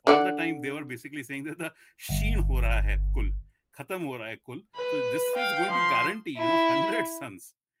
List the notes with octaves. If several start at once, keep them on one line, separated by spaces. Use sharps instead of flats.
D3 D5 F#5
G1
B4
F5 G5
F3 C6
E4